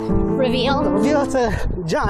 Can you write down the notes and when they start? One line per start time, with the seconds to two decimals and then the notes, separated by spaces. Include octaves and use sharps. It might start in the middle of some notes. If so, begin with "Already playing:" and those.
Already playing: A2 A3
0.08 E3 G3
0.28 E2 A3
0.41 A#3
0.48 E3
0.55 A3
0.68 F2 C4
0.81 D4
0.88 D3
0.94 A3
1.07 A2 C4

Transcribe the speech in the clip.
Reveal. reveal it to Jon?